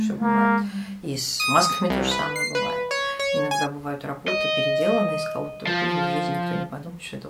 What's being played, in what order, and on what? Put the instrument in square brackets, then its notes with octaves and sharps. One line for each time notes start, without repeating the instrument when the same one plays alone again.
[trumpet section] A#3
[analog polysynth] D#6
C2
B4
C7
B4
C#5
C#5
G#5
[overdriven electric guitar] D#5
F3